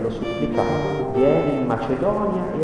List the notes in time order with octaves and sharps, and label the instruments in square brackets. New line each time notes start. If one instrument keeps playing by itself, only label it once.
[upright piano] F4 [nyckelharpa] D5
[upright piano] A#2
[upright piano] F4 [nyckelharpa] A#4
[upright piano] D3
G4
C3
[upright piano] G4 [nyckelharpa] A4
[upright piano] D#3